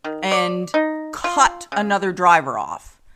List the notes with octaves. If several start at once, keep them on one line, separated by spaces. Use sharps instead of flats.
D#3
D5
D#4
F4
C#3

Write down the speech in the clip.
and cut another driver off.